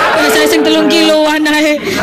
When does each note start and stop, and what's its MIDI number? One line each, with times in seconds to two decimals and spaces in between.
0.23 0.72 69
0.76 1.10 56